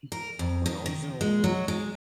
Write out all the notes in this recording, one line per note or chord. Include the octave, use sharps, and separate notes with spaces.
A#4
F2
D#3
D#3
G#3
F#3
G#3